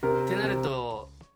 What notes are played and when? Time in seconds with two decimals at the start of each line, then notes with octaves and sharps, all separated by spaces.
0.03 C3 A#4
0.43 C3